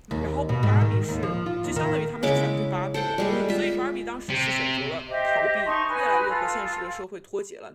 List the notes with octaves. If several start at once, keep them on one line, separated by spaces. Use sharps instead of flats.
D#2
B2
G#2
D#3
D#2
F3
F4
D#2
D#3
C#3 G#3 E4 D6
A4 C5 F#5 G5
G3 G#3 G#4
F4 E5
C3
G4 C5 D#5 E5
D#4 A5 C6 C#6
D#4 B4 G#5
F4 A4